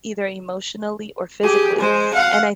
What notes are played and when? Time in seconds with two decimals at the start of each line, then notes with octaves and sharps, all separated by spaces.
1.43 G4 G#4
1.79 G#3 C5
2.14 F5 F#5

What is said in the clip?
Either emotionally or physically. And I